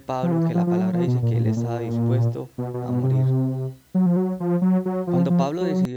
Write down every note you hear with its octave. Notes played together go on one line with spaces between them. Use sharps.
F3
E3
F3
F3
F#3
F3
B2
A#2
A#2
A2
A#2
B2
B2
B2
C3
F#3
F3
F#3
F3
F#3
F#3
F3
F3
F#3